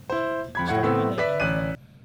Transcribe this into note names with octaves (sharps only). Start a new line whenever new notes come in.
E4 C5
F2 B5 G#6
A2 F#5 G#6
A2 A3 B3 C4 E6
B4 D5 E5 B6
A1 D5 F#6 D#7